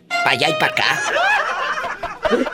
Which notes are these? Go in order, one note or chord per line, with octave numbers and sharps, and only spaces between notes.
F5
D#5